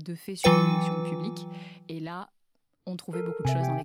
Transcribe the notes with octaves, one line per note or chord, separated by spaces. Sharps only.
E3 F#3 F4 B4 G5 C#7
A4 A#4
C3 E5 G#5
G4 G5